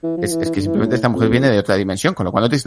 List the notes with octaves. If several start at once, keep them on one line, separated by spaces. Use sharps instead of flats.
E3
F3
E3
E3
D3
E3
A#2
A2
F2